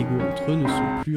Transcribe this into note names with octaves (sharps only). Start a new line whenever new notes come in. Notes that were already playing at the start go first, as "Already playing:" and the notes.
Already playing: F2 D#3 C#4
C#4
C#2 C#3 C4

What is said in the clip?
égaux entre eux ne sont plus